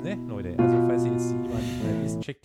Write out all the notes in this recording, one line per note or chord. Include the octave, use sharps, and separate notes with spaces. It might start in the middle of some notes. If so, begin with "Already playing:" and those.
Already playing: B2 E4
B2 F4
A2 E3